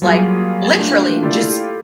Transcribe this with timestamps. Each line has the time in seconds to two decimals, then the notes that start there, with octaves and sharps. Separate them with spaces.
0.02 F#3 G3 A#3 F4 G#4
0.78 A3 A#3 D4 F4 G4
1.22 E4 F4 G4 A4 D5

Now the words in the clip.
like literally just